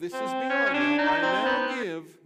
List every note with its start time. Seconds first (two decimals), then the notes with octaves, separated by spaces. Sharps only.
0.13 C4
0.50 C#4
0.66 C#4
0.74 D4
0.98 D#4
1.23 C4
1.46 B3